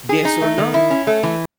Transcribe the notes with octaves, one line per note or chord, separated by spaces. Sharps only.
G#4
D#4
A3
D#3
E4
C#4
A3
E3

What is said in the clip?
Yes or no?